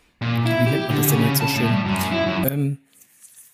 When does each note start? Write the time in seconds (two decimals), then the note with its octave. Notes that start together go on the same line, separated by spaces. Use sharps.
0.22 A#2
0.45 E4
0.66 G4
0.90 D3
1.06 C#3
1.20 C#3
1.41 A5
1.56 A2
1.71 G3
1.86 F#2
2.12 E4
2.26 F#2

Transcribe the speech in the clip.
wie nennt man das denn jetzt so schön? Ähm,